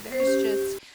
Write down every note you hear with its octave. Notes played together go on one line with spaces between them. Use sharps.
C5
C#4
G4